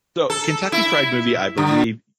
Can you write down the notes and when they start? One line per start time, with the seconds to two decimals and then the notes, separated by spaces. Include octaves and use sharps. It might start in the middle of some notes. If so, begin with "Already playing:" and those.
0.30 A4
0.72 E4
1.57 D3